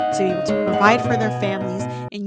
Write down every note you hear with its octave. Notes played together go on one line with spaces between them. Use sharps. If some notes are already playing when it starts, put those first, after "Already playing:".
Already playing: D#4 F#5
C#3
D#4
G#3 C#5
B3
F#5
B2 D#5
D#5
B2
F#5
B3 G#5
D#4
B2
B2